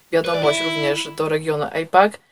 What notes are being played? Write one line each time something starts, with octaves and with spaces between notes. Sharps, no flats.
B4
D5
E4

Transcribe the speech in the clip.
wiadomość również do regionu APAC,